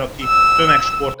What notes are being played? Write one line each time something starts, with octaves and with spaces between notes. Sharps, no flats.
E6